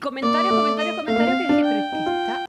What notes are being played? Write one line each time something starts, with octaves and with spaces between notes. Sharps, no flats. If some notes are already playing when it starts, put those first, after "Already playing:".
A#3 D5
A3
D#5
A3 F5
A#3
C4
D4
G5
D#4
F4